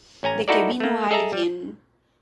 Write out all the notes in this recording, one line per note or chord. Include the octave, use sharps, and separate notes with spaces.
A1 C#4 G#5 A#5
D#4 E4 F#4 A4 A#4 D5
A3 A#3
G#4 A4 D#5 E5 A5 A#5
G3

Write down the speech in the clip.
de que vino alguien